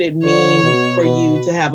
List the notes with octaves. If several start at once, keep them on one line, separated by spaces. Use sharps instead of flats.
D3 C#5
B2
B2 B4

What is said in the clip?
it mean for you to have